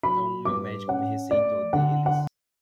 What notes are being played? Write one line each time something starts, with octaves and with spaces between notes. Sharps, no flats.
F#3 B5
G2 D6
C#4 F#5
A3 D5
D3 F#5
F#5